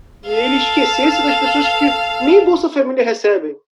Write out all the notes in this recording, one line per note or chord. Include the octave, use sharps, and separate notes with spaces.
A4 F5